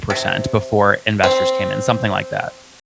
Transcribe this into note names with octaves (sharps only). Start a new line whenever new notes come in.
C3
C4